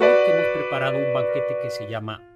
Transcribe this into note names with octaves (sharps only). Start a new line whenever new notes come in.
F#4 B4 D5